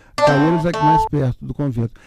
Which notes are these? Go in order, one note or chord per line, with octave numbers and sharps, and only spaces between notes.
D4
A2 E3 A3 C4
A3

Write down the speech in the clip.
caeiras mais perto do convento.